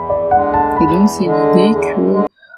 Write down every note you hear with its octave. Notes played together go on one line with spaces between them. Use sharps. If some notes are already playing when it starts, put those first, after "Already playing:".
Already playing: E2 B5
D5
D3 G#3 F#5
A5
E2 B5
D3 G#3
E2
D3 G#3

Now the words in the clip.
Et donc c'est l'idée que